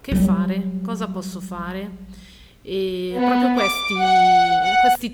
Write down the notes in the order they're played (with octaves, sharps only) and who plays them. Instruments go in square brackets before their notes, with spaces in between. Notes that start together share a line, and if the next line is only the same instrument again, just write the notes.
[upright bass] F#3 G3
[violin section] B3
D6
F#5
F#5